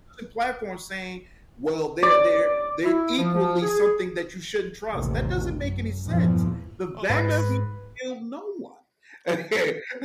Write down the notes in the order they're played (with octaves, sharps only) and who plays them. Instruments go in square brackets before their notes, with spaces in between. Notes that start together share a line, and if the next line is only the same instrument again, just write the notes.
[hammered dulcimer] D5
[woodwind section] E4
F3
F3
G#4
[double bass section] A1 D#2 C3
F#2
E2 G2 A#2 E3 F3
[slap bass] G#2 [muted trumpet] B4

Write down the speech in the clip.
using platforms saying, well, they're they're they're equally something that you shouldn't trust. That doesn't make any sense. The oh, vaccine no one.